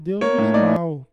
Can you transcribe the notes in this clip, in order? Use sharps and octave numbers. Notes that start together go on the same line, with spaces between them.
A#3 C#5
A2
D#4 D5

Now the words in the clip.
Deus não é mal